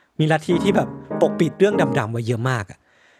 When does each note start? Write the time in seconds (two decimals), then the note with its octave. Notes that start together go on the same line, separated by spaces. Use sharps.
0.50 D#2 C#3 G#3
1.10 D#3 G#3 D#4 G4
1.71 G#2 D#3 A#3 C#4 G#4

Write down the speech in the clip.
มีลัทธิที่แบบปกปิดเรื่องดำๆไว้เยอะมากอะ